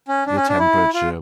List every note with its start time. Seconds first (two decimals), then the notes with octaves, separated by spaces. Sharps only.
0.08 C#4
0.26 D4
0.37 C#4
0.48 D4
0.59 E4
0.94 F4